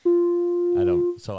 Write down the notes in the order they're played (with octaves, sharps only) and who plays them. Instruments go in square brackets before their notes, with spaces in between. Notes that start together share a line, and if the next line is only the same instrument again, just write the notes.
[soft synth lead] F4